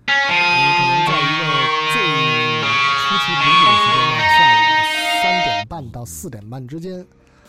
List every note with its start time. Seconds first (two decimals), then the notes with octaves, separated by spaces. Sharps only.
0.09 C#4
0.28 F3 D#6
1.07 D#3 C#6
1.45 C#6
1.84 D#6
2.62 C#3 C#6
3.40 D#3 C#6
3.66 G#3
3.92 D#3
4.18 D#4 A#5
4.96 F5